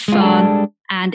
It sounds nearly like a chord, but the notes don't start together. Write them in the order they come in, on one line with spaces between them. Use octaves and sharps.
G#3 F4 G3 A4 D4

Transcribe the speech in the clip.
fun and